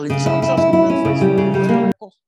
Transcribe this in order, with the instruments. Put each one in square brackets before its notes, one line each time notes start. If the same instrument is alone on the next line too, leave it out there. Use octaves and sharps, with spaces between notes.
[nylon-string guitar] C#3
E4
E4
E4
E4
C#4
C#3
G3
C#3
G3
A#3